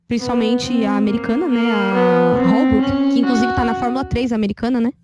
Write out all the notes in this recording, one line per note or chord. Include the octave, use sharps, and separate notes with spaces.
B3
C4
A#3
A#3
B3
C4
C#4
F#4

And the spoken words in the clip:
Principalmente a americana, né? A Holbrook, que inclusive tá na Fórmula 3 americana, né?